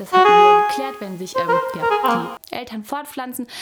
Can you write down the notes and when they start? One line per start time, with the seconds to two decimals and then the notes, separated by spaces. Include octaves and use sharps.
0.14 F#4
0.25 G#4
1.36 C5
1.49 A#4
1.53 C5
1.83 A#4
1.90 G#4
2.04 C4
2.08 A#3